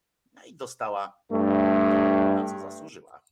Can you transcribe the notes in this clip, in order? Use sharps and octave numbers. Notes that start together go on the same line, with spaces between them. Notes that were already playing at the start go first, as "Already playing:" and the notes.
G2 A3